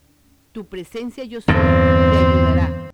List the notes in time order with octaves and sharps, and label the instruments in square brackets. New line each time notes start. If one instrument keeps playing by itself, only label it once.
[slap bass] E2 G2 D3 [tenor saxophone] C4